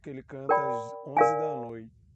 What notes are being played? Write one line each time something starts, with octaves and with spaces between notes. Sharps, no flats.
A#4 D5 G5 B5
A#4 D5 F5 G#5